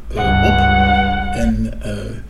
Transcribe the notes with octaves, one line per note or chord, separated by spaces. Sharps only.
C#2 G2 F#5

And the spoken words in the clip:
uh, op? En uh,